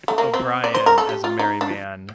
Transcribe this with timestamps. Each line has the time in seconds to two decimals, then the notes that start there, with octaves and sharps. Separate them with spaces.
0.08 A3
0.18 A#3
0.34 C4
0.64 D5
0.74 C5
0.86 A#4
0.98 A4
1.09 G4
1.24 F4
1.39 D#4
1.61 D4